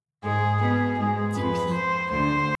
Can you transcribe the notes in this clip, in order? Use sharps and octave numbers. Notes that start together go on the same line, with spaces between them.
G#2 G#3 G#4
B2 B3 G#4
G#2 G#3 G#4
F2 F3 B4
C5
D2 D3 C5